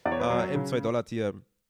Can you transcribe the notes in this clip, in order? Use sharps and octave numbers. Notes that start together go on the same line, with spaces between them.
E2 D5
C#5
B4
F#3 C#5
C#3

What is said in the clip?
äh, im 2-Dollar-Tier.